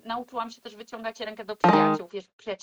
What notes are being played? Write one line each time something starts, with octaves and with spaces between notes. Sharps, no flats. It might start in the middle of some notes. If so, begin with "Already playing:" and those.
D#3 F3 G#3